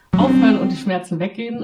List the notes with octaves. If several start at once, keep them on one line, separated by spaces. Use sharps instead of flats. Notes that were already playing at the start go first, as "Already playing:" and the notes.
F#3
D4
C4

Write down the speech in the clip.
aufhören und die Schmerzen weggehen.